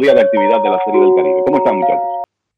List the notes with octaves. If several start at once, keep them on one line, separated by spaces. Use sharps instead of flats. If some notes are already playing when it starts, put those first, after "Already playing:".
C#5
A#5
F#5
F#4
C#5
A#5
F5